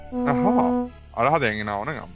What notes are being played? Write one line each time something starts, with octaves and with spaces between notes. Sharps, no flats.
B3